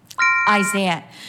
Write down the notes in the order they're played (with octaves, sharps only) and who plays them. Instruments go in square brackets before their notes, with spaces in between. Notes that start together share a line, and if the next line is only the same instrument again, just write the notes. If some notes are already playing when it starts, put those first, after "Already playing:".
[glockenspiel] C6 F6 A#6 D7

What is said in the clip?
Isaiah.